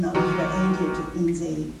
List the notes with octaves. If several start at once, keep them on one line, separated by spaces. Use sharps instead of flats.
D#3 E3 F#3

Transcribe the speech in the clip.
know, created in the